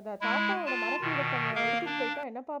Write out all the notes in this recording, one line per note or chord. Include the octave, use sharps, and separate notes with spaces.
G#3 E4
F4 A5
B2 D#3
A#3 A#4 F5
D4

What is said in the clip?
த தாத்தாவோட மரப்பீடத்தை எடுத்துகிட்டு போயிட்டா என்னப்பா